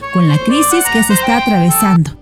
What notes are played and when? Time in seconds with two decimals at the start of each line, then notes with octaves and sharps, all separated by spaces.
0.02 C#5
0.28 C5
0.50 D5
0.72 F#5
0.86 A#5
1.10 C5
1.23 G5
1.70 A4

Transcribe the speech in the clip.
con la crisis que se está atravesando.